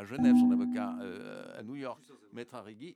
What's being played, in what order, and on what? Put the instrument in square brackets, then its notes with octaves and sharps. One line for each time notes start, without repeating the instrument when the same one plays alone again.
[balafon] B3 D#4